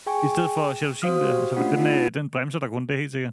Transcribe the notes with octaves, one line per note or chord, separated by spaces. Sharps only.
G#4 G5 G#5 C#6
F#4 C5 F5 D#6 F6
G4
A3 C#4 D4 F4 F#5
D4 D#4 F4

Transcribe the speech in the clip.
I stedet for jalousien der. Altså, for den, øh, den bremser der kun, det er helt sikkert.